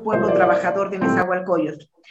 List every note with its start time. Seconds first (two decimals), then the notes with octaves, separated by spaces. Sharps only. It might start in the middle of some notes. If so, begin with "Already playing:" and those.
0.13 C2 A#2 F3 A#3 C5
0.28 D5
0.42 D5
1.01 A2 F3 A3 C4